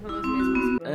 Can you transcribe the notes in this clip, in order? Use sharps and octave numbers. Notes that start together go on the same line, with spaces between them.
E4
C4
F#4
B3